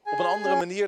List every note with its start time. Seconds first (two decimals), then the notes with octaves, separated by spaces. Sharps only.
0.06 G#4 G#5
0.45 C#4